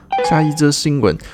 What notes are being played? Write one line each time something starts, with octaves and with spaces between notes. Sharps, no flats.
G5
B4
G#5